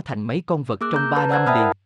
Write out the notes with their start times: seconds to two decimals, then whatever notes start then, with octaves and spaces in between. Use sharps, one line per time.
0.81 A#3 G#4 D6 E6 F#6
0.94 A#5 G6
1.16 B4 A5 A#5
1.29 C5 D5 F#5 E6 F#6 G#6
1.46 E5 G5 A5 B5 D#6 F6
1.58 E4 A#4 F#5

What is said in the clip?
thành mấy con vật trong ba năm liền,